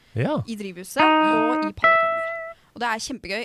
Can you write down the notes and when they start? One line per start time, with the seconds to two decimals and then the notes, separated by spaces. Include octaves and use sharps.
0.99 D#4
1.84 E5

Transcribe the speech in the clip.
ja. i drivhuset og i pallekarmer. Og det er kjempegøy.